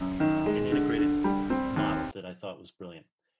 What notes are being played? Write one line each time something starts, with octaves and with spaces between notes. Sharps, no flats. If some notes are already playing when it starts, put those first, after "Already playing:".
Already playing: F#2
D#3
G#3
D3
D3
G3
C4
D#2